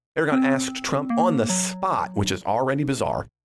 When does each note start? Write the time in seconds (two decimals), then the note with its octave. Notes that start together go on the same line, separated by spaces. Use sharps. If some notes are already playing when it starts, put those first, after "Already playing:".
0.32 C4
1.10 A#3
1.50 F#3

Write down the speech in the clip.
Engoron asked Trump on the spot, which is already bizarre,